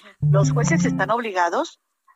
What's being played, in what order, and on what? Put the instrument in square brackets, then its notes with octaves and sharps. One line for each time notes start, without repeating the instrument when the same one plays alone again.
[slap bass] D3
C4
F3
C4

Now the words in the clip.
los jueces están obligados